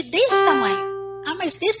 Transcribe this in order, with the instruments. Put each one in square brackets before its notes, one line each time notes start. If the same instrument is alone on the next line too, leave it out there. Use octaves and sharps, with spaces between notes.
[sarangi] G4